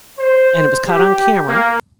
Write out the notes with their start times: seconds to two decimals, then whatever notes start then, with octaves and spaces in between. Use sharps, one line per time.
0.19 C5
0.86 G4
1.46 A#3